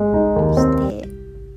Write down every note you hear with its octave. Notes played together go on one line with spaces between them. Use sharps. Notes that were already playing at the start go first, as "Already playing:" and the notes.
Already playing: G#3
D#4
D#2
C4